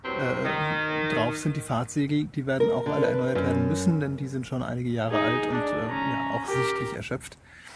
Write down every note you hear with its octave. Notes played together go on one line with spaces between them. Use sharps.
C3 E3 F#3 C4
D#3
A#4
D3
B4
F#2
D#4 G#4
D4
C#4 A#5
G4 A#4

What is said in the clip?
äh, drauf sind, die Fahrtsegel, die werden auch alle erneuert werden müssen, denn die sind schon einige Jahre alt und äh, ja auch sichtlich erschöpft.